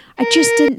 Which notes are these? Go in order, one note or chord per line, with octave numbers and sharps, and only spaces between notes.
A#4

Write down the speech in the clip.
I just didn't